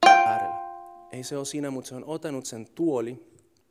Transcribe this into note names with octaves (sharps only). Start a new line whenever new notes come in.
F4 G5